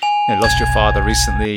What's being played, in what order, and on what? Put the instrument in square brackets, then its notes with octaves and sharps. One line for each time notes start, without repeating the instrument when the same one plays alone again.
[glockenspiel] G#5 F7
[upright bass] F1 B1 [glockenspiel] G#6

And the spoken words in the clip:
you know, lost your father recently.